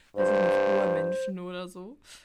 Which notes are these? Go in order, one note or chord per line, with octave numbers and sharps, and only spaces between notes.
G2 C5